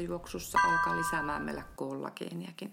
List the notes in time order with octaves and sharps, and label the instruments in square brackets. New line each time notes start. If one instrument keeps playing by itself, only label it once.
[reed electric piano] B5 [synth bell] D6 G6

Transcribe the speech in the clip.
juoksussa alkaa lisäämään meillä kollageeniakin